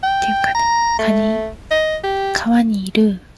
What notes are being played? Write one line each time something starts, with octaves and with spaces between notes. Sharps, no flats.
G5
A#5
A3
D#5
G4